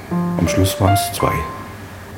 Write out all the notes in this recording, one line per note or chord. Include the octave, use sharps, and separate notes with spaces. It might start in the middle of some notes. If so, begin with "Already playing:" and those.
F3
D5
F5
C6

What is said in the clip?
am Schluss waren es zwei.